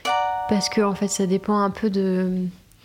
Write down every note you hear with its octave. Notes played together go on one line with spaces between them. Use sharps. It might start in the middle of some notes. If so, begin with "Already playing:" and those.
D5 F#5 A#5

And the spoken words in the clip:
parce que en fait ça dépend un peu de